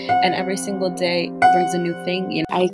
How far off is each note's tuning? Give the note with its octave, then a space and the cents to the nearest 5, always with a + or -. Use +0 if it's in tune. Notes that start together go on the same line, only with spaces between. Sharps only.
F#5 -30
F#5 -10